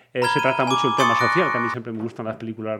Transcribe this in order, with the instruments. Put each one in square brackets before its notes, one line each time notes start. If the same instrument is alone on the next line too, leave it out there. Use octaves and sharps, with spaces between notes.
[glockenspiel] A#5 B5 F6 G#6 G7
D#7
G#5 D6
G#5 C6 C#6 D#6 A6 C#7
F#6 A#6 D7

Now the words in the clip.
eh, se trata mucho el tema social, que a mí siempre me gustan las películas